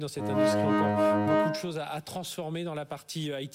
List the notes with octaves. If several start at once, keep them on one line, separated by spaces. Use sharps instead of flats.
G#2
G#3 D#4
G#2
G#3 D#4
G#2
G#3 D#4
G#2
G#3 D#4